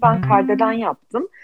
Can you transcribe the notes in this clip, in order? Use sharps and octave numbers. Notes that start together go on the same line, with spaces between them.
D#3
F#3
C3
C4